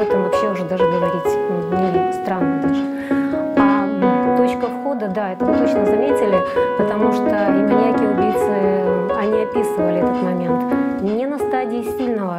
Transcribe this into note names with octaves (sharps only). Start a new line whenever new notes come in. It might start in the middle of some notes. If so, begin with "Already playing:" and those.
Already playing: G#4
B4
C#5
B4
C#5
G#4
F#4
F#4
C#4
C#4
C#4
D#4
C#4
B3
B3
B3
D#4
C#4
D#4
G#4
G#4
B4
C#5
B4
G#3
B3
D#4
C#4
B3
C#4
F#4
B4
G#4
G#4
B4
C#5
B4
G#4
D#4
B3
B3
C#4
G#4
G#4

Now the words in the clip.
этом вообще уже даже говорить ну, нелепо, странно даже. А точка входа, да, это вы точно заметили, потому что и маньяки, и убийцы, они описывали этот момент. Не на стадии сильного